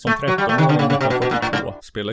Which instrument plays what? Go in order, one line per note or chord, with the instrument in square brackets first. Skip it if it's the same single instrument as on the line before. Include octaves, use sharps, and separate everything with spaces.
[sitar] A3
F#3
G3
A3
D#3
D3
C#3
C#3
C3
B2
B2
A#2
A2
G#2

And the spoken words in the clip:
som 13-åring 1942. Spela